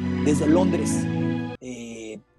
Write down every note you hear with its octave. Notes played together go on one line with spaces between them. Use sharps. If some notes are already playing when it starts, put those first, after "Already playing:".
Already playing: F#2 C#3 F#3 B3 B5
F#2 E3 A3 C#4
A2 E3 B3 G#5
B3